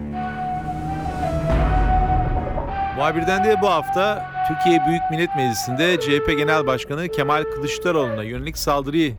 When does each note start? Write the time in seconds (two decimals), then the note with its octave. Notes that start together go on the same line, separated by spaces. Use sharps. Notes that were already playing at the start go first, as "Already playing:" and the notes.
0.14 F#5
0.86 G5
1.05 F#5
1.24 E5
1.59 F#5
2.69 G5
3.01 E5
3.06 F#5
3.78 G5
4.16 F#5
5.26 G5
5.62 F#5
5.71 E5
5.80 D5
5.89 B4
5.98 A4
7.07 A4
7.94 E5
8.02 D5
8.09 C#5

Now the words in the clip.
Muhabirden de bu hafta Türkiye Büyük Millet Meclisi'nde CHP Genel Başkanı Kemal Kılıçdaroğlu'na yönelik saldırıyı